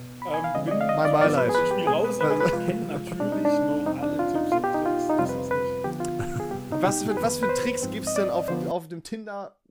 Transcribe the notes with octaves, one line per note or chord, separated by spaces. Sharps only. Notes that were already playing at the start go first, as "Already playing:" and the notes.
Already playing: B2 B3
B5
G#5
F5
D3 F3 G#3 C4 D#5
D5
D#5
F5
D#5
D5
G#2 F3 B3 D5
B4
G#4
B4
G4
B2 G#3 C4 G#4
B4
B4
G#4
B4
C3 F3 G#3 F4
B2 G#3 C4 D4
D#4
D4
F2 C3 G3 C4 D#4
D4
F4
D#4
B2 B3 F4
G4
D#4
F4
D#4
F2 C3 G3 C4 F4
B4
B4
D3 F3 B3 G4
F4
G#4
C3 G3 B3 G4
D#4
G4
G#4
F2 D#3 B3 B4
B4
C5
G#2 F3 C4
D#5
D5
D3 F3 B3 C5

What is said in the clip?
Ähm, bin Mein so Beileid. aus dem Spiel raus, aber Also- ich kenne natürlich noch alle Tipps und Tricks, so ist das nicht. was für, was für Tricks gibt's denn auf, auf dem Tinder?